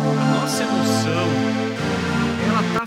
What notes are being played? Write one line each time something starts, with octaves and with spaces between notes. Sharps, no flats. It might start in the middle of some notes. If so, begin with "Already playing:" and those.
Already playing: D3 A3 C4
F6
A2 A3 C4 G6
A2 A3 C4
F2 D3 G3 A#3 G6
F6
A#2 F3 A3